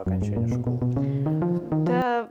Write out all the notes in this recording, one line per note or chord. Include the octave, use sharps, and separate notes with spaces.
F#2
G#2
A#2
B2
B2
B2
C#3
D#3
F3
D#3
F3